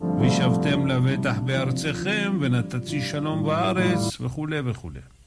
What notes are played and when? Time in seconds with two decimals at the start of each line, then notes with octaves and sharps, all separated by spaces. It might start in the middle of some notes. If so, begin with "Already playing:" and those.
Already playing: G2 D3 F3 A3 C4
0.19 G2 D3 F3 A3 C4
0.64 C3 G3 D4
1.09 C3 G3 D4
1.53 D3 F3 C4 F4
1.98 D3 F3 C4 F4
2.43 G2 G3 F4
2.88 G2 G3 F4
3.32 A2 G3 F4
3.77 A2 G3 F4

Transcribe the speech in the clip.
וישבתם לבטח בארצכם, ונתתי שלום בארץ, וכולי וכולי.